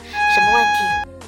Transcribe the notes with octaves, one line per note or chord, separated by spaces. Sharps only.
G#5